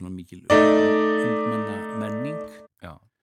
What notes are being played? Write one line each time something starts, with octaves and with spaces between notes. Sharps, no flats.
A3 D#4 D5